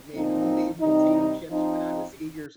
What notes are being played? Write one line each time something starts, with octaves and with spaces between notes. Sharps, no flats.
A#2 F3 C4 D#4
C3 G3 C4 D#4
F3 C4 D#4